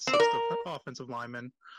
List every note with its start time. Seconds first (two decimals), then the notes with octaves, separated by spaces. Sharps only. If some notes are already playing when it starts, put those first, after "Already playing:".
0.07 C4
0.13 D5
0.20 A#4